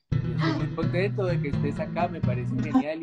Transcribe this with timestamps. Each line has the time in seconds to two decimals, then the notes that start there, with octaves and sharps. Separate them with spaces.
0.12 B2 D3 E3
0.24 E3
0.35 D#3
0.59 D3 E3
0.82 B2 E3 F#3
1.29 D#3 F3
1.53 A2 D#3 F3
1.76 E3 F#3
1.99 F#3 G#3
2.23 B2 F#3 G#3
2.58 G#3 A#3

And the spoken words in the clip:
Yo estoy muy contento de que estés acá, me parece genial